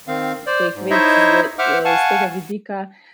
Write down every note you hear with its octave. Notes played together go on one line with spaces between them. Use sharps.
D#3 C4 F5
C5 D5
G#2
D#4 E4 C5 C#5 D#5 E5
C5 E5 F#5 D6 F6
F5 F#5 G#5 A5 C#6